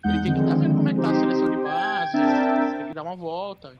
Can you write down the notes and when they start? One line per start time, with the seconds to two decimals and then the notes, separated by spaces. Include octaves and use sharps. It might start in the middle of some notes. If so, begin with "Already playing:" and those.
0.03 E2 G#3 D#4 F#5 G6
0.27 D3 D#3 F3 G#3 C4
0.96 C4 D#4 G4 C5
1.64 G5 G#6
2.14 C4 D4 A#4 E5 G5 A5